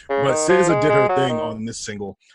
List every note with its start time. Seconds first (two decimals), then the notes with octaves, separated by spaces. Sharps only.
0.10 C#3
0.29 D#3
0.49 F3
0.69 G#3
0.89 G#3
1.09 F#3
1.29 D#3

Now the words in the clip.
but SZA did her thing on this single.